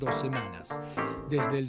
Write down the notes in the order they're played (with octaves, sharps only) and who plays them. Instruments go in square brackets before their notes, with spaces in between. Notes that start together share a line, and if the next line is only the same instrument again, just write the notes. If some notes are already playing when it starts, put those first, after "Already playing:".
[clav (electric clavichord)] D3 E3 G3 A3 A#3
A#3 F4 C5 F#5
D3 A#3
A1 D#3 C4 C#4 G4
A2 A3 C4 D4 E4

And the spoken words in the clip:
dos semanas. Desde el